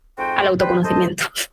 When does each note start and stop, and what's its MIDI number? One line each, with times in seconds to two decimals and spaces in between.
0.18 0.47 41
0.18 0.47 44
0.18 0.47 66
0.18 0.47 72
0.18 0.47 79
0.60 0.76 55
0.60 0.76 67
0.60 0.76 71
0.60 0.76 72
0.83 1.05 36
0.83 1.05 69
0.83 1.05 72
0.83 1.05 75
0.83 1.05 81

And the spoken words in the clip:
al autoconocimiento.